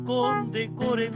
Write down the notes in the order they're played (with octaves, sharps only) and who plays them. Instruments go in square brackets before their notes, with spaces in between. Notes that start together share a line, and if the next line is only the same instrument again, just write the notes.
[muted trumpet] G#4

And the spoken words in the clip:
condecore